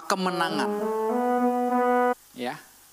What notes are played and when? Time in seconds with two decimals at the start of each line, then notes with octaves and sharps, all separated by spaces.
0.19 F#3
0.49 G#3
0.80 A3
1.10 B3
1.40 B3
1.70 B3